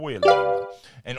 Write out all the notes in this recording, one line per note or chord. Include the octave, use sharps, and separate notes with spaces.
G4 B4 D5 F5